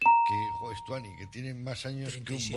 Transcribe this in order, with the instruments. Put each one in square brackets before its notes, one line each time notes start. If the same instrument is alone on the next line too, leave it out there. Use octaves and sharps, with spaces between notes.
[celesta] A#5 E7